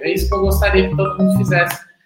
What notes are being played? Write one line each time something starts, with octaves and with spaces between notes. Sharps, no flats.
G4
B1
C#6
D2
C2
A#4
D3
D#6
D#5
B2
D3
D#6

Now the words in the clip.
É isso que eu gostaria que todo mundo fizesse.